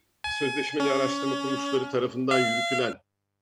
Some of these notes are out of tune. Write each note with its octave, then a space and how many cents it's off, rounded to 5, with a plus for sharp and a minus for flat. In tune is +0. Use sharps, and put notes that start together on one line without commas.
G#5 +30
C#4 +25
F5 -35